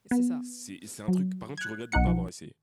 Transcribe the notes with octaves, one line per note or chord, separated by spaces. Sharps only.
B3
F#3
F#6 G#6
B1 D#4 F#5 C#7
F3